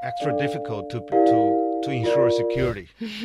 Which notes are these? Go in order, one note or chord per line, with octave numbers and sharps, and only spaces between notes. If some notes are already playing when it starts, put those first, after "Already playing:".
Already playing: F5
D4 A4 D5
E4 G4 A#4 D5 F5
F4 A#4 D5